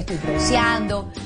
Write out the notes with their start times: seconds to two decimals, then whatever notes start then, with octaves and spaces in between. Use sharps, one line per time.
0.22 D2 D3 G#3 D#4 F#4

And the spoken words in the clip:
estoy bronceando.